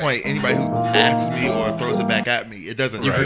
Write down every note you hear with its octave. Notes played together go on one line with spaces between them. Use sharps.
G#2
E3 A#3 D#4
A#2
A#3 D#4
E3
G#3 C#4 E4 G4
E3
G3 A#3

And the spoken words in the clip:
point, anybody who asks me or throws it back at me, it doesn't You hurt